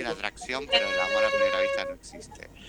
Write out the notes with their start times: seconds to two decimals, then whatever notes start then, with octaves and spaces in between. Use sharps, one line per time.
0.72 C#5